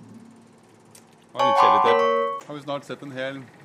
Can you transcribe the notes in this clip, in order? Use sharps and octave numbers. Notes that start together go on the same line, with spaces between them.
C#5 G#5 A5 C#6
F#5 G5 A5 B5 C6 D6
A#3 A#4 C#5 B6
C#6